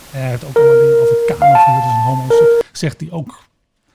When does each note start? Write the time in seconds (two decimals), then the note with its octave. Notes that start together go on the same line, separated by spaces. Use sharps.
0.56 A#4
1.42 F5
1.55 A5
2.30 A#4